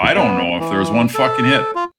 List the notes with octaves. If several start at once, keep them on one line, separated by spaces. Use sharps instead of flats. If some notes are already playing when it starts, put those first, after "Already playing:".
B3
E3
A4
F4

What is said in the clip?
I don't know if there was one fucking hit.